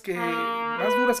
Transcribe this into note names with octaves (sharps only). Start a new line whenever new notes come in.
A#3
B4